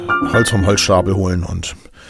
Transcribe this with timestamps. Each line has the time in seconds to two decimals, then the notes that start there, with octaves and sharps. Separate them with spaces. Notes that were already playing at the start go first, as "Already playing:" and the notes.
Already playing: F3
0.09 D6 F6
0.21 E2
0.34 F6 A6
0.60 E2
0.97 F3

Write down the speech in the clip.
Holz vom Holzstapel holen und